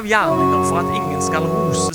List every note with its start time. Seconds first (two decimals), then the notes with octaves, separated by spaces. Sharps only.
0.20 E4
0.27 F#2 F#3 F#4
0.58 C#3
0.90 F#2
1.19 E3
1.51 F#2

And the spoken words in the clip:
av gjerninger for at ingen skal rose